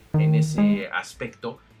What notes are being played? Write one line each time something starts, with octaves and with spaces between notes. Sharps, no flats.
D#3
G#3